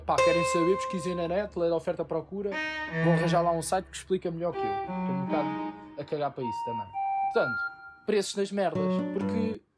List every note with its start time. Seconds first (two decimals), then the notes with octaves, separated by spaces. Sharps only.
0.18 C5
2.52 D#4
2.92 E3
4.53 G4
4.87 F#3
5.28 G#3 D#4
6.42 A#5
6.94 G5
7.35 F6
8.75 F#3
8.99 D4
9.21 G2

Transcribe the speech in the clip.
Pá, querem saber? Pesquisem na net, lei da oferta-procura. Vão arranjar lá um site que explica melhor que eu. Estou um bocado a cagar para isso também. Portanto, preços das merdas. Porque